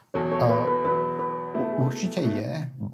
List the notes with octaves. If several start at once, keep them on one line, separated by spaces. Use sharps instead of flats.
E2 B2 F#3 A4 C#5
A4 C#5
B4
B4
E2 B2 F#3 B4
B4
B2 A3 E4 B4
A4
G#4
A4
B2 A3